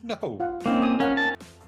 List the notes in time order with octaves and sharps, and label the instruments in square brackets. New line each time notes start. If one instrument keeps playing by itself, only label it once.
[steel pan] F4 F5 F#5
[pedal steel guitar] A#3 C4 [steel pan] C#4 D#4 F5
[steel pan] G#5 D6 D#6
[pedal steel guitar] C#4 [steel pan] A#4 F5 F#5
[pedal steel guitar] A5